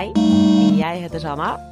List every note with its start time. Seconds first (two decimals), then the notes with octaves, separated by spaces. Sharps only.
0.15 G3 A3 D#4